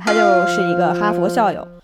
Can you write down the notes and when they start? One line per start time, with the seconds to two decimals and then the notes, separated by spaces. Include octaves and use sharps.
0.07 F4 F5
0.40 F3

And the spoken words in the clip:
他就是一个哈佛校友，